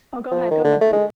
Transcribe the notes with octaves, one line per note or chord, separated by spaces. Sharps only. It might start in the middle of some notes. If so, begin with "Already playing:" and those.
F3
D#3
D3
A3
G#3